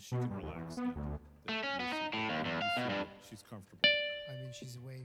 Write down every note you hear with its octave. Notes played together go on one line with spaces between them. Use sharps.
B2
G2
D#2
E2
B3
D2
A3
C#4
B3
D#4
A2
D#2
E2
F5
B2
G2
D5